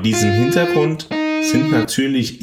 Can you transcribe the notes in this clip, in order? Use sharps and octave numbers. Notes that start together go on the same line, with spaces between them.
F4
D#4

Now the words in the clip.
diesem Hintergrund sind natürlich